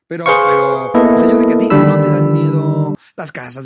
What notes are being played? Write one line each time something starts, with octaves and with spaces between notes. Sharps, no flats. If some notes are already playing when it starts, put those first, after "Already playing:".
G#4 B4 C5 F5 C#6
A#3 B3 E4 A4 B4 D#5
D3 D#3 G3 D4 B5 E6